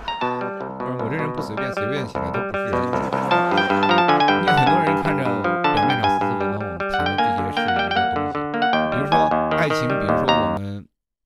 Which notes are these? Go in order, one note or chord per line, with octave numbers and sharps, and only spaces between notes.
A#5
B2 A5
G3
C2
B2
C2
B2
C2
G3
G3
C2
C2
G3
G3
B2
C2
C2
F3 A5
G2
G5
G2
A5
F3 A#5
A5
D3 G#5
G#5
G2 G5
D3 F#5
A5
G2 G#5
G2
G2
G2
F3
D3 A5
G#5
G2
G5
G2 G#5
G2
G3
G3
G3
F#5
D3
G5
A#3 G#5
D3
A#3 G5
F#5
G3 G5
G5
A#3 F#5
D3
D3
A#3
F#5
D#2 G5
G3
D#2 G#5
D#2
D#3
D#3
G3
D#2
D#2 A#5